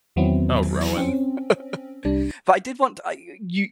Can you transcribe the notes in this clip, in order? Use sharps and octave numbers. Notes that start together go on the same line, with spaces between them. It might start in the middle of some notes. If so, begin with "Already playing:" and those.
E2 D#3 F#3 B3 C4 E4
C4 C#4
C2 G3 D4